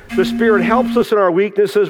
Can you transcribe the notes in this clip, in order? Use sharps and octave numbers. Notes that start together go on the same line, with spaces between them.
A#3